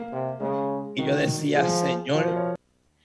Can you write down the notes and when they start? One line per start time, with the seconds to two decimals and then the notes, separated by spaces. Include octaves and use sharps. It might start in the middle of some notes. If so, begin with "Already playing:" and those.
Already playing: A#3
0.13 C3
0.40 C#3 G#3
0.98 D#3 F#4
1.55 F3 G#4
2.14 F3 F#4
2.28 A#4
2.36 C#5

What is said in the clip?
Y yo decía, Señor,